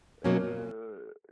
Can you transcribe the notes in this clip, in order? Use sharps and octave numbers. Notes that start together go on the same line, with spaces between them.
B2 F#3 A#3 C#4